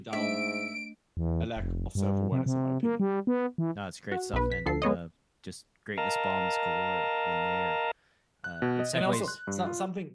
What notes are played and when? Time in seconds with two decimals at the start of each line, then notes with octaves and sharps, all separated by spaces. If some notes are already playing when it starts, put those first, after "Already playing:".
0.13 G#2 A3 D4 D#5 E5 D7
1.17 E2
1.57 F1
1.95 G2
2.32 C3
2.46 C3
2.83 A#3
3.00 G3
3.27 B3
3.58 E3
4.12 F#4
4.33 B1 B4
4.52 B6
4.66 D2 F3 A4 C7
4.82 G#3 B3 C#5 D#5
5.98 A#4 D#5 F5 A5 A#5
8.44 F#6
8.62 B2
8.79 D#5
8.97 D#5
9.13 C6
9.28 F#6
9.47 G2
9.66 F4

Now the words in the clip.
down a lack of self awareness, in my opinion. No, it's great stuff, man. Uh, just greatness bombs galore in there. Uh, it segues. And also something